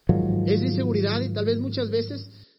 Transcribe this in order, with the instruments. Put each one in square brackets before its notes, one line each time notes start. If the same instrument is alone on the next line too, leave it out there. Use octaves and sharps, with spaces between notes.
[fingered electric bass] G#2 D#3 F3 F#3